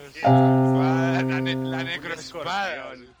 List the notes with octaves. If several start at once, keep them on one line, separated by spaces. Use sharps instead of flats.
C3 F5 G#5